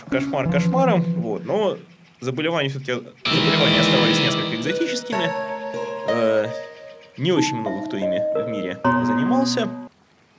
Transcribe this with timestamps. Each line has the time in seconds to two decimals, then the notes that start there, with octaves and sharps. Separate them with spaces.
0.12 C#4
0.45 E3 F3
3.26 D#3 E3 G#3 D5 E5
4.67 D#4 B4
5.12 A3 A#4 C#5 A#5
5.74 A#4 C5
6.08 D#5
7.37 D#4
7.66 E5
8.02 D#5
8.35 A#4
8.84 B2 C#5 A#5 C6